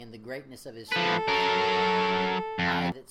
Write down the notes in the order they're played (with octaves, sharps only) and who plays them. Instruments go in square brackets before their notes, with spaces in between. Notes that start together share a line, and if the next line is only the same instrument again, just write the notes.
[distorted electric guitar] F3 B4 [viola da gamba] A4
[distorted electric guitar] F#3 A#4
F2